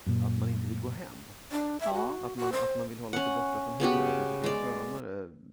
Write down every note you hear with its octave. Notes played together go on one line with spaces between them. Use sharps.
F#2 A#2
D4
E5
F#4
F#4
C5
C#4 F#5
C#3 B3 F#4 G4
G#3 D5